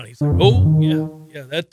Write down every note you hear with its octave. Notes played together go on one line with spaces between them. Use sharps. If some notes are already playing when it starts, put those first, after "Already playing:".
D3
F2
B2
F#2
D#3